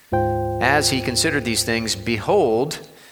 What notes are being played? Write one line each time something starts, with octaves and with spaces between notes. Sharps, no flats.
D2 G#2 F4 C5 G5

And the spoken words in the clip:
as he considered these things, behold,